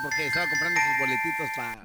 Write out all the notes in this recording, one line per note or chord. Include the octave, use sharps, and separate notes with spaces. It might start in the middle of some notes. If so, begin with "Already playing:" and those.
Already playing: A5 G6
A6 C7
G6 A6
A6 C7
A5 A#6 D7